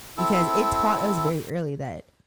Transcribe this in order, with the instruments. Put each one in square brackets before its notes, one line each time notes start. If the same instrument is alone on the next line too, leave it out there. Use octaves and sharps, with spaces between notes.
[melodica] C4 E4 A4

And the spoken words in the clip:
because it taught us very early that